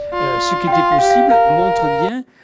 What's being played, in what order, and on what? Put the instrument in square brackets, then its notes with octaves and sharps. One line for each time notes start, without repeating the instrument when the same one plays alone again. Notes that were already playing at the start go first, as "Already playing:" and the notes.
Already playing: [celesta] D5
[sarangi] F4
[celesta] G5
[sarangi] F4 [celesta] F5
[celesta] F5
[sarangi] G4
[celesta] F5
[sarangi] A#4 [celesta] F5